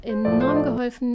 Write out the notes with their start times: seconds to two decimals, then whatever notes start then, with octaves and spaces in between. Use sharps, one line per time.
0.09 C5
0.25 A2 F3 A3 D5
0.41 C5
0.50 D#5
0.56 D5